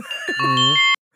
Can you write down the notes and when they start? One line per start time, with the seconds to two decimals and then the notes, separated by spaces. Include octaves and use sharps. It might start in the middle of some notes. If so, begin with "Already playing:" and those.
0.11 F7
0.28 A6
0.40 C#6
0.57 G7
0.76 C7